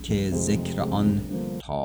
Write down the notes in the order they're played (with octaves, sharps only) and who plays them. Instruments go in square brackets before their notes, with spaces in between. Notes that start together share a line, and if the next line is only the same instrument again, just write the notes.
[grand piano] F1
F2 C3 F3 G#3
F1
F2 C3 F3 G#3
G1
G2 D3 F3 A#3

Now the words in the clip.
که ذکر آن تا